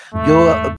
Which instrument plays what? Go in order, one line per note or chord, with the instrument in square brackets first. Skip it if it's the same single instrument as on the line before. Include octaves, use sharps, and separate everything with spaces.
[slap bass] E2 G#2 [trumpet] A3